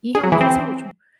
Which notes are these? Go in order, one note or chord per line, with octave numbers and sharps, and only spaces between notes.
G#4
F#3
E3
C4